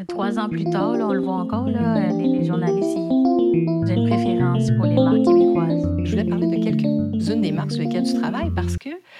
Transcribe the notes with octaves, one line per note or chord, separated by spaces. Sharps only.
F4
A#3
A#3
E3
F4
D4
G4
C4
C4
A3
G2
A3
E3
D4
G4
C4
E3
A#3
G4
E4
E4
C4
F4
A#3
E3
E4
A2
A#3
F4
A#3
C3
A3
A#2
D4
C4
A3
F4
C4
E3
D4
F2
F3
A3
F3
E4
A3
D3
D4
G2
A3
D4
G3
D3
A#3
F4
C4
A#3
G3
F2
F3